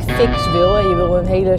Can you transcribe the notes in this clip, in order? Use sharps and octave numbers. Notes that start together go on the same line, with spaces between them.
B2
D5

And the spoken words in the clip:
fix wil. Je wil een hele